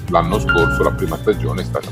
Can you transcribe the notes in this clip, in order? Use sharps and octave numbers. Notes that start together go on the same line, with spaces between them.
B1 C#3
F6
A#1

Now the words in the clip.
L'anno scorso la prima stagione è stata